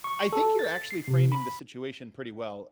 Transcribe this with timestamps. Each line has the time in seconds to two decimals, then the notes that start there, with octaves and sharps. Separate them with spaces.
0.04 C#6
0.33 A4
0.59 A6
0.91 C7
1.08 C3
1.32 B5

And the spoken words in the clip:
I think you're actually framing the situation pretty well.